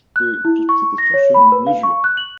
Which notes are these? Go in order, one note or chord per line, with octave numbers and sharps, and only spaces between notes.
F#6
E4
C#6
A#6
C#5
B5
B4
F5
C#6
F#6
F#7